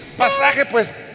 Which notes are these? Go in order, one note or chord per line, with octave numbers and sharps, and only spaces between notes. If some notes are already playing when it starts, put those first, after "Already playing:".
C#5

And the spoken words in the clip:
pasaje, pues